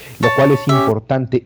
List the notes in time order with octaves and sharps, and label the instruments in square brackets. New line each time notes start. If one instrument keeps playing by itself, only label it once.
[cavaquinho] C#5 A5
[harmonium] C#4 G4 [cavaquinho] E5